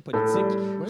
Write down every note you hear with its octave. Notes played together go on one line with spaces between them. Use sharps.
A2 A4
G3